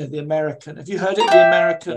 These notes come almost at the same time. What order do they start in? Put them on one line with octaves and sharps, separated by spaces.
A#5 D6 G5 E5